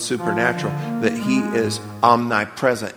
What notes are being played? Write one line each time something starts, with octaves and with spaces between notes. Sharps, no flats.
F3
D3
A#3
G#3
G#2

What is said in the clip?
supernatural, that he is omnipresent.